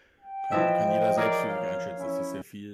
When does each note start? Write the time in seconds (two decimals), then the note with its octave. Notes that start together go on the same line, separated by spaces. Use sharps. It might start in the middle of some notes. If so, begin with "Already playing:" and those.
0.21 G5
0.52 E3 F3 D#5 E5
0.83 C5
1.17 G#4 A#4 C#5 D5 G5
1.49 F5
1.99 C#4 E4